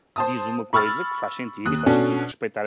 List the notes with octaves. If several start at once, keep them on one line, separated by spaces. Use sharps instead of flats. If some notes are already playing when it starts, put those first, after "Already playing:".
C5 A5 D#6
B5 C#6 E6 F6 A6
D#2 D#6 F#6
B2 C#4 D4 F#4 A4